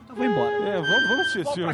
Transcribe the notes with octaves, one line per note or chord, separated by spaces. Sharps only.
G#4
G6